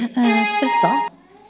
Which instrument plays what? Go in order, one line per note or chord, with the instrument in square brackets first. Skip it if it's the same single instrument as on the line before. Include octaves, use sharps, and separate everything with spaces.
[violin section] G#4
[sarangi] A#5